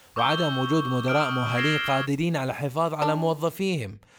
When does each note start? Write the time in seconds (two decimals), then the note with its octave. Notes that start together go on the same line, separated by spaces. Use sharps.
0.16 C#6 D6 E6 G6 G7
0.33 E6
1.08 D#6 F6 D7
1.57 G#6 A#6 C7 E7 G7
3.02 D4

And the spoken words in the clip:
وعدم وجود مدراء مؤهلين قادرين على الحفاظ على موظفيهم